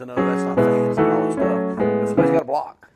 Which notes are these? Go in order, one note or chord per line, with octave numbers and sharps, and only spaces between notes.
F#3 C#4 G#4
B2 G#3 B3 E4 B4
E3 A3 D#4 F#4 A4
F#3 A3 C#4
A2 G#3 B3
C#3 E3 B3